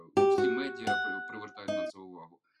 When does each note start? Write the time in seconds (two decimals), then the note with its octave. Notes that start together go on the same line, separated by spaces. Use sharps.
0.17 G4
0.38 F#4
0.87 F#5
1.68 D#4